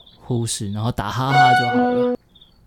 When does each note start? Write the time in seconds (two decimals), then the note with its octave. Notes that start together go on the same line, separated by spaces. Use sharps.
1.31 F#5
1.71 B3